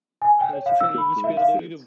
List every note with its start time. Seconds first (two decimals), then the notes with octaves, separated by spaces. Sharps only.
0.22 G#5
0.41 G5
0.53 C#5
0.66 F5
0.81 E6
0.98 B5
1.24 E5
1.37 F5